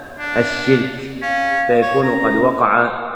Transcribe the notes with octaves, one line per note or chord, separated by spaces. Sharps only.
D4
C#4 F5
C#5
C#4 A#4 A#5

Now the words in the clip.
الشرك فيكون قد وقع